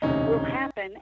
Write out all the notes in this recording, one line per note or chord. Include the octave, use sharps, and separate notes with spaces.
E1 D2 C3 C#4 D#4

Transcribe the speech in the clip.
will happen